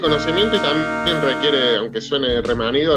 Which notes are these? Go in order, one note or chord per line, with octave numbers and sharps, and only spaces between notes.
A#3 D#4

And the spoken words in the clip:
conocimiento y también requiere, aunque suene remanido,